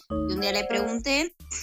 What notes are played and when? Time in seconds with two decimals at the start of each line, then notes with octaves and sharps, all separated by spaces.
0.10 D#2 A3 D#4 C#5
0.38 C5 D5 F#5 E6 G#6
0.70 A#3